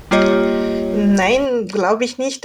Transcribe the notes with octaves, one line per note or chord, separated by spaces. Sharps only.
G3 A#3 F4 G4 C#5 D#5